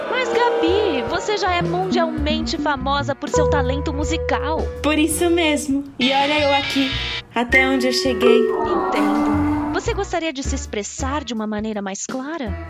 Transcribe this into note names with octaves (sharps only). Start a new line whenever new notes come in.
A#4 G5
E3
B3
A#3
D4
C2
A#2
D#2 B4
F#3 A4
F#2 G#4
G#4
E4 A#4
F#4 A#6 C7
G4 A4
D4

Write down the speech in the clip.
Mas Gabi, você já é mundialmente famosa por seu talento musical. Por isso mesmo. E olha eu aqui, até onde eu cheguei. Entendo. Você gostaria de se expressar de uma maneira mais clara?